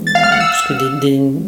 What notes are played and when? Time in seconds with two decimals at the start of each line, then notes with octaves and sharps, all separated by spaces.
0.07 A6
0.15 F5
0.24 F6
0.32 F#5
0.40 E6